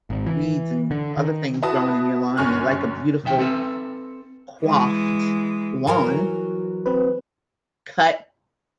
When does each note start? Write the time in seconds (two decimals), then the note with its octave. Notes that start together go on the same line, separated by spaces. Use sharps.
0.10 G#1
0.27 E3
0.91 D3
1.17 D#3
1.63 E4 F#4 B4 A5 D#6
2.37 G1 F#2 G#5 C#6 F6 F#6
3.24 B1 E2 D#3 E5 G5
3.38 C4 A4 B4 E5
4.63 E3 G#3
5.87 E3 F#3 A#4
6.86 C4 B4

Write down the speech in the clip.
weeds and other things growing in your lawn and you like a beautiful coiffed lawn, cut,